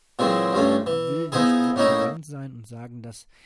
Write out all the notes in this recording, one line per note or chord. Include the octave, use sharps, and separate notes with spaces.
A#2 E3 F#3 G#3 C4
G2 F3 A3 C#4
E3
F3 B3 D#4 E4 G#4
A2 A#3 C#4 D#4 E4